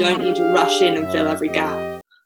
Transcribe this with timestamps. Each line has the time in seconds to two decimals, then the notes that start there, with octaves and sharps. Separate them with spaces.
0.17 D4 G4 G#4 F5
0.96 F#2 E5
1.46 F2 G4 D#5